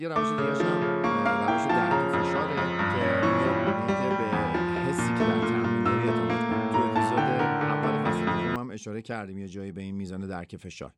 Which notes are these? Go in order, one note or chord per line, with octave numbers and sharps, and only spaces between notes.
A3 D6
C#3
F3
C#3
A#3 C#6
A#3 F5
E4 G5
F3 A5
C#3 A#5
F2
F2
F2
G2
C#4
E3 C#6
G3
G3
G3
G3
E2
F3
F3
A#2
A3
A#2
A#2
A#2 E6
A3
A#3
A2
A2 A#5
A2 A5
D3 G5
D3 A#4
D3
A3
F2
F2